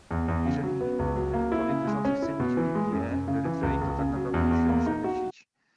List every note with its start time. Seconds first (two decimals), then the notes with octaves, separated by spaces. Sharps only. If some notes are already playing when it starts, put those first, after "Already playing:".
0.11 E2
0.28 E2
0.45 C#3
0.64 F#3
0.81 B3
0.99 C#2
1.16 F#3
1.34 A#3
1.52 E4
1.69 C#3
1.87 G#3
2.05 C#4
2.22 E4
2.40 B2
2.57 E3
2.75 G#3
2.92 F#2
3.11 F#2
3.28 C#3
3.45 E3
3.63 C#2
3.81 C#2
3.99 C#3
4.16 F#3
4.34 E2
4.51 E2
4.69 A#3
4.86 D#4
5.04 F#4